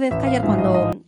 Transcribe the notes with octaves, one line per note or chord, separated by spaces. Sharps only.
A1 E5
F5
G#2 F3 G#3 E5
D#5
D#5